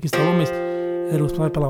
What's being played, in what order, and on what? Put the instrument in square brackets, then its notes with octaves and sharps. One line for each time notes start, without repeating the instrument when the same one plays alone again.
[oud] F3 G4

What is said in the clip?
que instalou, mas ele era responsável pela